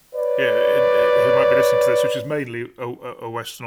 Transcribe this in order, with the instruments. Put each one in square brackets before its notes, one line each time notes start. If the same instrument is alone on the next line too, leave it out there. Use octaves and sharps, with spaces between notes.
[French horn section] B4 C#5 D5